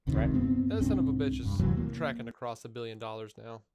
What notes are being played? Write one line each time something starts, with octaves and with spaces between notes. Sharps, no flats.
E1 C#2 C3 D#3
G2 B3 C4
C2 G#2 C4 D4
E1 G2
D#2 C3 E3 F#3
A#3